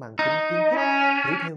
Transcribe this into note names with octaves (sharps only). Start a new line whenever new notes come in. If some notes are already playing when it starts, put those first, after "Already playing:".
D#4
C#4